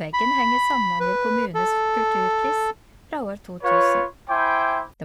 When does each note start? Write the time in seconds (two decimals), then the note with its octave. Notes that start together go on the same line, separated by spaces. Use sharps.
0.13 B5
1.00 B4
1.54 A4
3.63 F4 B4 C#5
4.29 E4 C5 G5 G#5 D6